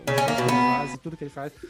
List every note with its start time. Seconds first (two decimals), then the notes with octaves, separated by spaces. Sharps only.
0.07 C#3
0.18 C#4
0.28 A#3
0.38 B2
0.48 B3